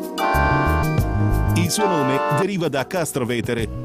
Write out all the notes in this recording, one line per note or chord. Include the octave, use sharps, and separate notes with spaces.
A3 D4 F4 G4 G5
A3 D4 F4
G3 D4 F4 A4 A5